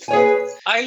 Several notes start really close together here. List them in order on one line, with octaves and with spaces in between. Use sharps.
G#5 C#5 G#4 B4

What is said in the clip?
you. I